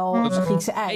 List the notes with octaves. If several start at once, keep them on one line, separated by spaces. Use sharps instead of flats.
A#3
F#3
E3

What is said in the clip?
ja. Griekse ei.